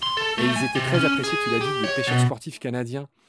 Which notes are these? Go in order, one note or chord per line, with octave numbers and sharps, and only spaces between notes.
C6
A4
A3
G#5
C3
C#4
G#4
G4
C#5
B2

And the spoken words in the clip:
Et ils étaient très appréciés, tu l'as dit, des pêcheurs sportifs canadiens